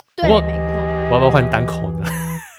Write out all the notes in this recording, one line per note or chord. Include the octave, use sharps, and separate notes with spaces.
D2 E3 G4 G#4 D#5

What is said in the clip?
对，没错。我要不要换单口呢？